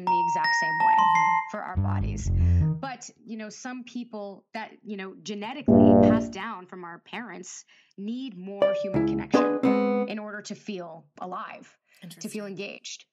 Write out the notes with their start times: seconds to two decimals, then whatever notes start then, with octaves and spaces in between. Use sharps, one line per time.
0.07 A#5
0.44 A#6
0.80 A5
0.99 C6
1.15 C7
1.77 G2
2.01 G#1
2.26 F1
2.40 F2
2.61 D#3
5.68 A#1 G2
8.62 D5
8.94 C#2 E4
9.34 B3 D4 G#4 B4 D#5 C6
9.63 G#3 B3 C4